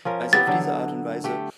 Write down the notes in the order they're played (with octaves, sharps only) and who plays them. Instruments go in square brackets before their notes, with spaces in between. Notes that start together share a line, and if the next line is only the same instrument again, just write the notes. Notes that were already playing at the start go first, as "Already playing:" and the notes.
[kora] F3 C#4 A#4
[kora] B3 E4 G4 [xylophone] A6
[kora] D3 F#3 A4
A3 G4 G5